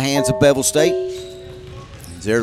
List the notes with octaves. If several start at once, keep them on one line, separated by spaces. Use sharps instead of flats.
G4 D#5 A5
F#4 C#5 E5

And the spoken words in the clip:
hands of Bevill State. They're